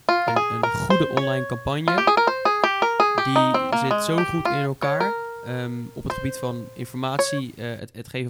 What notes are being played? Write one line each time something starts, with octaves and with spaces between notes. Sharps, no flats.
F4
A#4
G#4
A#4
C5
C#5
F4
G4
G#4
A#4
C5
G#4
G4
A#4
G#4
G4
D#4
C4
A#3
G#3
G4
F4
C#5
A#4
C5
C#5